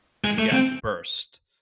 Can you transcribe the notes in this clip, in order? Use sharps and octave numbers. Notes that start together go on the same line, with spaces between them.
G#3
A3
C4